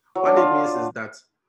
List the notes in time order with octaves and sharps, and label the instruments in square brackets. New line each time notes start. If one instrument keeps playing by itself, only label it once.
[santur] F#3
D4
F4